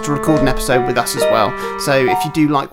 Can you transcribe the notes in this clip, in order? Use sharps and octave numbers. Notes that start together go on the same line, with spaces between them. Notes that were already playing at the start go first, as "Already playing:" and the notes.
Already playing: A3
A#4 D#5
G3 F#4
A#4 D#5
A#4
F#5 A#5